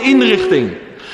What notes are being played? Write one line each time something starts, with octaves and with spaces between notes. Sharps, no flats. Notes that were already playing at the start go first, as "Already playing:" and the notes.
F#4